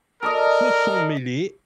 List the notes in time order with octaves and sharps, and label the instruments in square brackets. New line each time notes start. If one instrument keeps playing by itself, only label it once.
[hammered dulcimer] A4 D5 D#5 [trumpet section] A#4